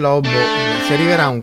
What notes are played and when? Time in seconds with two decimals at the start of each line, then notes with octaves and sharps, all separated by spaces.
0.25 A3 D4
0.73 C4